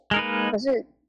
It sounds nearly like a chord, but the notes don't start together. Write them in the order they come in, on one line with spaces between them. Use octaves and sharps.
G#3 A#4 D#4 B4 A#3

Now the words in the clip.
嗯、可是